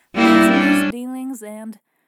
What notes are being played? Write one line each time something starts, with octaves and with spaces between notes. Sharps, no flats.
G3 A#3 E4
C#4 D4